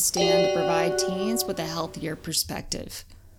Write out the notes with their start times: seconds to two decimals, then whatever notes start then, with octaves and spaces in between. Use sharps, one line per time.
0.17 F#4 G4 D5 G5